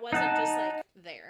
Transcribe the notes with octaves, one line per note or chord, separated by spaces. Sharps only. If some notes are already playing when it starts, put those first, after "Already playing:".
D#4 F#5 A5